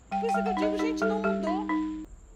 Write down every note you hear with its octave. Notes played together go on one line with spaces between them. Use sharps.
G3 G5
G5
G3
F#5
D#4
D#5
D#4 G4
G3 A4
G3 G4
D#4
D#4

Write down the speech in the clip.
Por isso que eu digo, gente, não mudou.